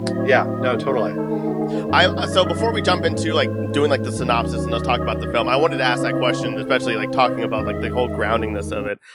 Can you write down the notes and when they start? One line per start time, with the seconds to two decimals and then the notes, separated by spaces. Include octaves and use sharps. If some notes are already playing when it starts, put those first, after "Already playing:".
Already playing: A2 F#3 C4 E4
0.10 D#5
0.20 C#5
0.33 D#5
0.47 D#5
0.62 C#5
0.76 D#3 A3 D#4
1.04 C5
1.18 A4
1.33 G#4
1.47 F#4
1.61 G#4
1.75 C5
1.89 F#2 D#3 G#3 C#4 E4 C#5
2.04 C5
2.18 C#5
2.32 D#5
2.47 E5
2.56 C#5
2.60 D#5
2.75 D#5
2.89 C#5
3.03 G#2 E3 A3 C#4 C5
4.17 D#2 D#3 F#3 C#4 C5
4.27 D#5
4.36 C#5
4.74 D#5
4.88 D#5
5.02 C#5
5.17 D#5
5.24 C#5
5.30 C#3 E3 C4 E4 D#5
5.45 D#5
5.59 E5
5.74 D#5
5.87 C#5
6.02 D#5
6.16 C#5
6.30 C#5
6.44 C3 E3 C4 C5
6.59 A4
6.72 C5
7.22 D#5
7.29 C#5
7.58 E2 D#3 G#3 D#5
7.72 E5
7.86 E5
8.07 D#5
8.14 C#5
8.29 A4
8.72 C#3 G#3 C4